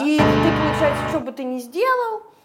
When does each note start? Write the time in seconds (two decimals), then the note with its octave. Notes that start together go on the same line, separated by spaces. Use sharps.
0.18 D2 G2 B2 G#3 A3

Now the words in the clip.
И ты, получается, что бы ты ни сделал,